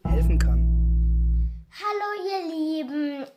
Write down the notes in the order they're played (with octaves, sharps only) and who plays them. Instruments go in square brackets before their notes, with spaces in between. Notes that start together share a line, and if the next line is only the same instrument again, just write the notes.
[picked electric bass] A#1 E3